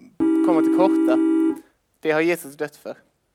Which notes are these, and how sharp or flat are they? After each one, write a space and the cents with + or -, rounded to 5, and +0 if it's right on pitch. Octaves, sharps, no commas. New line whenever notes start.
C#4 +0 E4 -30 G4 +0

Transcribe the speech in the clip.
kommer till korta, det har Jesus dött för.